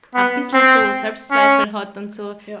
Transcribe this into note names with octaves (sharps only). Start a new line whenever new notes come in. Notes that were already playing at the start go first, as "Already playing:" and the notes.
B3
C4
C#4